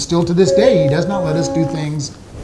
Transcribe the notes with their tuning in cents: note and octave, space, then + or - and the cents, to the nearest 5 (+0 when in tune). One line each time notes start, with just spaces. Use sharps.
C#4 -30
C#4 -20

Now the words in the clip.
still to this day, He does not let us do things